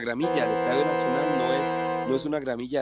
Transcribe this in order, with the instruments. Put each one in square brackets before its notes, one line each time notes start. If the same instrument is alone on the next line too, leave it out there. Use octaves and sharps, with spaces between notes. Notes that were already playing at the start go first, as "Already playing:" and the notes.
[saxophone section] E3 A#4 C5 [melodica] B3